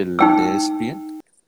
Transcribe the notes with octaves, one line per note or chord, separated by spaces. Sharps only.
D#4 G5 E6